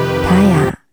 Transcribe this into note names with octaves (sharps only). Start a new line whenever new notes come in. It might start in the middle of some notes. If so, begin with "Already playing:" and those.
Already playing: F2 C3 D#3 G4 B4
F2 C3 F3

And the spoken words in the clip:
她呀